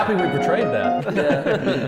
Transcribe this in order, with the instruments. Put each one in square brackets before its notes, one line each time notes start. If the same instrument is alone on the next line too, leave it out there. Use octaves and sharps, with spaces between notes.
[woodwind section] D#2 C#3 F#3 B3 [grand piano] F#5
[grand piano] F5
D#5
[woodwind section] F3 B3 [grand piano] F5